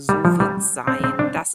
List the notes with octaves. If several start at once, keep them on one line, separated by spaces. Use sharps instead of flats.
G3
F3
G3
C4
C4
D4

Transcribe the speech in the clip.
so wird's sein. Das